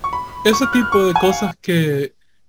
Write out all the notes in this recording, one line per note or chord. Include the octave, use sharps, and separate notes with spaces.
C#6
B5
C#6
F6
F#6
F6
C#6
G#5
F#5
F5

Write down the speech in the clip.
ese tipo de cosas que